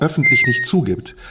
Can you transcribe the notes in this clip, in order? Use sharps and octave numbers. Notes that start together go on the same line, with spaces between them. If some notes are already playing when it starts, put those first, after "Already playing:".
C7
A#6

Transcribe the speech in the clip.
öffentlich nicht zugibt.